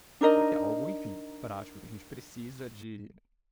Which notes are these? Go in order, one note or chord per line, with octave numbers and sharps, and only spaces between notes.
D4 D#4 A#4 D#5